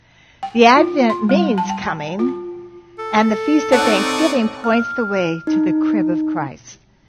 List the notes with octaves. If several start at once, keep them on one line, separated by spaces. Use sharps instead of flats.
G5
F4
C6
G3
A5
G5
F4
A4
C4 D#4 C#5 D5 F#5 A5 C#6 D#6
F6
D#4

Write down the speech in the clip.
The advent means coming, and the Feast of Thanksgiving points the way to the crib of Christ,